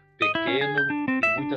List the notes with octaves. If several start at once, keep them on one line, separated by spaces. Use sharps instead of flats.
D#5
E4
C#4
G#4
G6
D4
C4
E5
D4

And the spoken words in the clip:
pequeno e muita